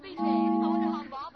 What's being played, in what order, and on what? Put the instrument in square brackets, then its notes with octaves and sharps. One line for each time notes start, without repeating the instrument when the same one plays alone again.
[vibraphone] G#3 A#3 E4 F5 G#5 C#6